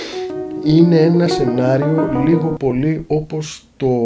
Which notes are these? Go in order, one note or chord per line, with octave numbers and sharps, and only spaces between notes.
F#4
D#4
D4
D4
F4
A#4
F#4
D#4
D4
D4
D#4
B3
A#4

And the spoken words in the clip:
είναι ένα σενάριο λίγο πολύ όπως το